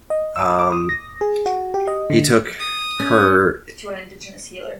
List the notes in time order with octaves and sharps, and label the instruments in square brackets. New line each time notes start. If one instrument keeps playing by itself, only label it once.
[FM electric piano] D#5
E6
D6
D#6
A#6
G#4
F#4
G4
D#5
D3
[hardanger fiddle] D#6
[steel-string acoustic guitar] C#4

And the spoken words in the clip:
Um, he took her To an indigenous healer.